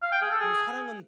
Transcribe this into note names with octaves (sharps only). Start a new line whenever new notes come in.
F5
G5
G#4
A4
G#4